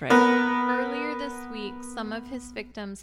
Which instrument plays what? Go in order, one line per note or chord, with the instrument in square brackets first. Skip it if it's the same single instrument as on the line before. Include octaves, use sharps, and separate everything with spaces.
[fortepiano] B3 A#4